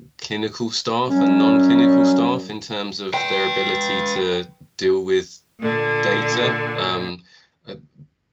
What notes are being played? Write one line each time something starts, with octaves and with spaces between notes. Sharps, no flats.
F#2 F#3 G3 C#4
B4 G5
A#2 D3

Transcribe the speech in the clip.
clinical staff and non clinical staff in terms of their ability to deal with data. Um,